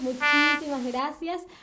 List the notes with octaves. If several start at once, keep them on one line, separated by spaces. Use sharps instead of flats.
D4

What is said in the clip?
Muchísimas gracias.